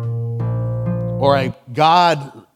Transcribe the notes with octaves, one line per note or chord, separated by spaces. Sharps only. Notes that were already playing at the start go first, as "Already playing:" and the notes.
Already playing: A#2
A#1
F3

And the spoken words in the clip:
Or I, God